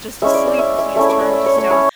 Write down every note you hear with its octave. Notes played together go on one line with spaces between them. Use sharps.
G#3 C#4 E4 E5
D5
D5
E5
E5
A3 C#4 E4 E5
D5
D5
E5
C#5
C#5
C#4 E4 C#5